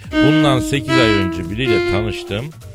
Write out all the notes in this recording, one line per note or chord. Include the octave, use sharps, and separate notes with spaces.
D#4
E4
F4